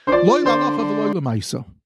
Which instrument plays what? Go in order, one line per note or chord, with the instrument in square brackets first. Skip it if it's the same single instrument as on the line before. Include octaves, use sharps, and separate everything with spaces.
[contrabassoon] D3 [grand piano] C5
[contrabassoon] F3 [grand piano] D5
[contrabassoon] D3 [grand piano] C5
[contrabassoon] D3